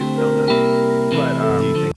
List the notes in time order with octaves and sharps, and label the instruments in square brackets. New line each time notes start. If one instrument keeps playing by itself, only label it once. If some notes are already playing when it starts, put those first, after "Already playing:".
Already playing: [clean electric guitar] D3 A3 C4 G4 C5
[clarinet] A#4
[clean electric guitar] C3 G3 A#3 E4 G4
E2 C3 E3 A3 E4
[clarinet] A4
[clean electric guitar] D3 F3